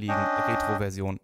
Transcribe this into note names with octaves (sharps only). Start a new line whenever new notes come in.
C#4 D4 D#5 G5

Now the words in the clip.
liegen, Retroversion